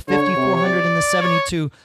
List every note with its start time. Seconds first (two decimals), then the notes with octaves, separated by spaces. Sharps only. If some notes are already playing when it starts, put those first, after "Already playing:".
0.08 D3 C#5
0.37 C3
0.55 C#5
0.64 D5
1.22 C#5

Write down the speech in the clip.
5400 and the 72.